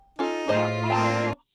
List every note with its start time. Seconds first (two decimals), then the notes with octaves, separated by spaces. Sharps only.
0.19 C#4 D#4 F4 A4
0.48 A2 F4 G#4 C5 D#5
0.90 A#3 C4 G5 A5